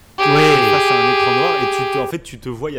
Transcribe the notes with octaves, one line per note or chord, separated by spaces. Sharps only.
G4 G#4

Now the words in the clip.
Ouais. face à un écran noir et tu te, en fait, tu te vois, il y